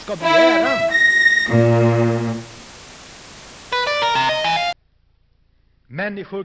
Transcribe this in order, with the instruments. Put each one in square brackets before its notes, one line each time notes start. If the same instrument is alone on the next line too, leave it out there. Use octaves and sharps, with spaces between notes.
[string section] E4
E5
A#6
A#2
[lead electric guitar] B4
D5
A#4
C3
D#5
E3
F5